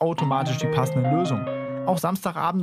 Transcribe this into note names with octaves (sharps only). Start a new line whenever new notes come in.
C3 A#5
G5
D#3
D#5
D#3 A#4
D#3 C5
C3 F5
C3 D#5
C3 C#5
C3